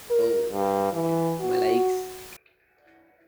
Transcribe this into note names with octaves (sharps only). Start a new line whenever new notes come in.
A#4
G2
E3
F#4